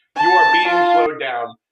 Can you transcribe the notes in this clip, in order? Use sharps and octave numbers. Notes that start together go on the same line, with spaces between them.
A5
F4